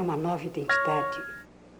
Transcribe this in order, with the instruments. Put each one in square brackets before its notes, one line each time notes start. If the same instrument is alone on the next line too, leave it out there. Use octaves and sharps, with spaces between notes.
[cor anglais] C#5 [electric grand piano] F6 G#6 A#6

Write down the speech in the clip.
uma nova identidade,